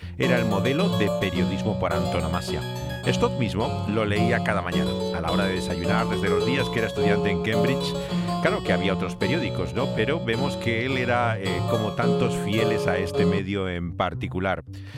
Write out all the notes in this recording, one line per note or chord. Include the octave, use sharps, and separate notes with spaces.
A2 F3 C#5
C#5
D5
C#5
A2 F3 B4
C#5
D5
C#5
B2 F#3
B2 F#3 D5
F5
F#5
G#5
B2 F#3
G#5
A5
G#5
B2 F#3 F#5
C#3 F3
C#3 F3 F5
A2 F#3 C#5
B4
A4
A2 F#3 B4
B4
A4
A4
A2 F3 D4
D4
F#4
G#4
A2 F3 A4
B4
C#5
C#3 F3
C#3 F3 D5
C#5
B4
C#4
A2 F3
F4
F#4
A2 F3
B2 F#3 A4
B2 F#3
A2 F#3 A4
A2 F#3
C#3 F3 F#4
D5
C#5
C#3 F3
C#5
C#3 F3 D5
C#3 F3